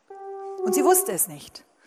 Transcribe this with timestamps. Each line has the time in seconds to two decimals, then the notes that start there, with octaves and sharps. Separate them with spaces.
0.10 G4
0.59 F#4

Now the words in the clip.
Und sie wusste es nicht.